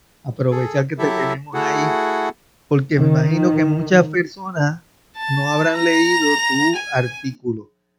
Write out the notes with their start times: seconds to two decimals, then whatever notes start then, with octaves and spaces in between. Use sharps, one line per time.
0.51 G#4 A4
0.98 F#3 E4 G4 A4 E5
1.54 A3 E4 F#4 G#4 A4 F#5
2.95 D#3
5.16 A5
5.76 A#5 F7
6.75 G#5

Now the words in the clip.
aprovechar que te tenemos ahí, porque me imagino que muchas personas no habrán leído tu artículo,